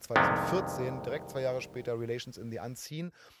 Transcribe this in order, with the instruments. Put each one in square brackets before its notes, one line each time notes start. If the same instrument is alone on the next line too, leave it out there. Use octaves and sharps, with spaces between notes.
[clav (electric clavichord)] C2 F2 C3 D#3 G#3 B3